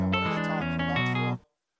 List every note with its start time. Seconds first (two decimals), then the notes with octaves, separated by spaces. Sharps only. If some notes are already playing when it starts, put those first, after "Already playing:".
Already playing: F#2
0.13 A4
0.25 E3 G#3
0.37 D4
0.61 E2 C#4
0.79 C#4
0.96 B2 F#3 F#4
1.15 G#4